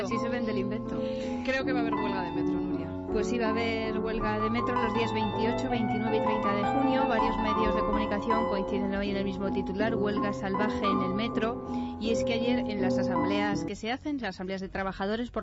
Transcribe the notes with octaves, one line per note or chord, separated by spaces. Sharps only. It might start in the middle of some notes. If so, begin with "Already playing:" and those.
Already playing: B2
A3 C4 C6
B2
A3 C4
E2
D3 F#3
B5
E2 A5
D3 F#3
F#2
F#3 A3
F#2 C6
F#3 A3
A2 D6
D6
G3 B3 C6
B5
A2 A5
A5
G3 B3
E5
B2 F#5
F#5
A3 C4 A5
B5
B2 D6
G5
G5
A3 C4 A5
G5
A5
F#2 B5
A5
D6
F#3 C4 C6
C6
F#2 B5
F#3 C4 B5
E2
C3 F#3
E2
C3 F#3
C3 C6
G3 B3 B5
D6
C3 C6
G3 B3
E2
B2 G3 C4
E2
B2 G3 C4
G2 B5
E3